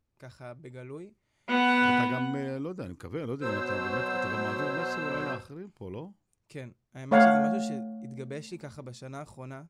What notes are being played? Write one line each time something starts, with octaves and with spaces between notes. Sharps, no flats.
B3 F#5
B2 F#3 C5 E6
A3 C#5 F5 F#5